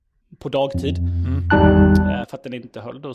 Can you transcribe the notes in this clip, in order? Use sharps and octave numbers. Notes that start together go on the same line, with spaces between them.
F2
G#1 E2 G3 D#4 A5 F#6